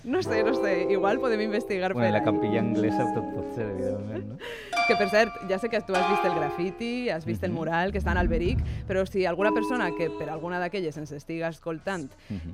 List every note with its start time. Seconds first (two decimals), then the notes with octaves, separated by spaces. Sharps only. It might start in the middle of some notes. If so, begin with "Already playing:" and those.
0.25 E4 G4 A4 B4 C5
2.00 G#5
2.20 D#4
2.34 G#4
2.49 G3
2.71 D#4
2.89 G#5
3.02 A4
3.18 C#4
3.32 G#4
3.60 B4
3.76 C4
4.73 F5 D6
5.94 F4 G4 G#4
7.88 D2
8.17 G3 A#3
8.46 D2 B2
9.39 D#4 G#4 B5 E7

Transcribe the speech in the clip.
No sé, no sé, igual podem investigar Bueno, per la ahí. campilla anglesa tot pot ser, evidentment, no? Que, per cert, ja sé que tu has vist el grafiti, has vist el Mhm. mural que està en Mhm. Alberic, però si alguna persona que per alguna d'aquelles ens estiga escoltant Mhm.